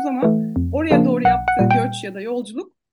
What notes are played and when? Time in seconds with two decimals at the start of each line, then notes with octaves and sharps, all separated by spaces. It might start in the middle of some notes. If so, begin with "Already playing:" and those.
Already playing: F#5
0.22 E3 A3
0.56 F2
0.91 C#3 F3 A#3 D4
1.24 B1 F#5
1.48 F#5
1.59 A#2 G3
1.71 G5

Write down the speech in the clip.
zaman oraya doğru yaptığı göç ya da yolculuk